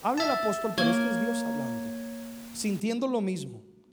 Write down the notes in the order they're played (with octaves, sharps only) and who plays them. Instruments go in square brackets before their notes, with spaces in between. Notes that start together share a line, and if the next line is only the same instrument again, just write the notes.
[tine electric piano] E5 A5
[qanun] A#3 [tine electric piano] C#5 G#6